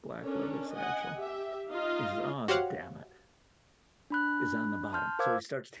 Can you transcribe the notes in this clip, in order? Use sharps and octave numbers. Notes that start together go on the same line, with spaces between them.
C#4 D4 A4 A#4 C#5
D#5 F#5 G#5
G4 E5
D#4 F4 D#5 F5
F#4 G4 C5 C#5 F5 F#5
D4 B5 F#6
A5 C6 F6 G6
A#4 C5 F5 D6 E6 G#6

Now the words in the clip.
black leather satchel. He says, Oh, damn it. Is on the bottom. So he starts